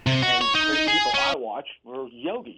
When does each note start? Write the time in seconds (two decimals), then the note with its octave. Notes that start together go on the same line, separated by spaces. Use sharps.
0.07 C3
0.22 F#4
0.41 C#5
0.55 D#4
0.88 G#4
1.15 C#4